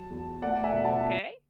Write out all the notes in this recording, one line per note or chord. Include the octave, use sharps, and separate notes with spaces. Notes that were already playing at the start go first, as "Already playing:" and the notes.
Already playing: F#3 A5
E2
A3 D5 F#5
E5 G#5
B2
F#5 A5